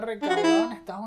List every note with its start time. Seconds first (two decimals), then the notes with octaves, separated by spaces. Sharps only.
0.22 D4
0.29 F#4
0.37 G#4
0.44 E4